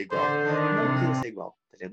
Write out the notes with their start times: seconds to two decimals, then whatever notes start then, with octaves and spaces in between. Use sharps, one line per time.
0.11 D3 C5
0.45 D#3 D4
0.80 C3